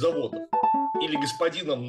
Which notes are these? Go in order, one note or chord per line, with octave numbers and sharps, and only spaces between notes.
B4
E4
B4 A5
A5
C#4
F#4 A4
C#4 A5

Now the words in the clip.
заводов, или господином